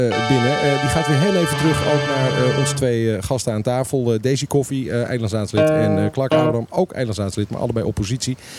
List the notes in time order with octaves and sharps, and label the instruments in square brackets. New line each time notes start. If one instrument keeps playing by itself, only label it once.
[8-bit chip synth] A4 D5 G6 [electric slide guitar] F#5
[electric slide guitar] C#3 D4
[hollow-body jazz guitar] D#3
D#3